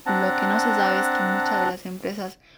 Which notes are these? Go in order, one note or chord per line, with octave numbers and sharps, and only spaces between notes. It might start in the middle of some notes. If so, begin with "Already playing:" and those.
C4 D4 F#5 A5 A#5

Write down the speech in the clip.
lo que no se sabe es que muchas de las empresas